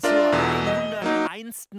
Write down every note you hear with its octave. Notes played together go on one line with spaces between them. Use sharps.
D4 F4 A#4 D5 E5
E2 B2 E3 A4
D#5
F#3 A#3 D#4